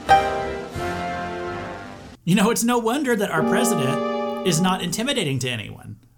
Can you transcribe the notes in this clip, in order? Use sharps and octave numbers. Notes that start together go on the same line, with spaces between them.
D#5 G5
A#3 G4 G#4 D5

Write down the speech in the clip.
You know, it's no wonder that our president is not intimidating to anyone.